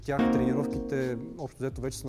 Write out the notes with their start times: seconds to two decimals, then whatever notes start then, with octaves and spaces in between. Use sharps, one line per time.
0.19 A#3 C4 D#4 F#4 A#4 F5